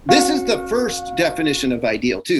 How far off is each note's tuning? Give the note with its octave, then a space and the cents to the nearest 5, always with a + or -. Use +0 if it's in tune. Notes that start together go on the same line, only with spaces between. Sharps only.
C#4 -35 F#4 -25 F5 +20